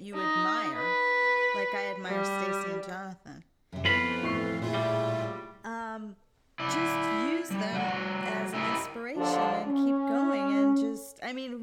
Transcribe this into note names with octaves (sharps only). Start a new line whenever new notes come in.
D#4
B4
G3
F#2 C3
F2 E3 B3 F4 B4 C5 B5
A2 C#6 C7
A#2 E4 F4 G#4
G3
E4 D5
G3
G3 F#4
E4 G4 A#4 D#5 E5
D#2 D3 F3 D4
C#4